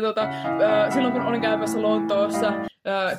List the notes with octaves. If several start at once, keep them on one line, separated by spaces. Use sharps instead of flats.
C#3 E5 F#5
E3 D#5 F5
C#3 E5 F#5
G3 E5 F#5
C#3
E3
A2
E3
A2
G3 D#5 F5
D5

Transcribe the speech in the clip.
tota, silloin kun olin käymässä Lontoossa äh,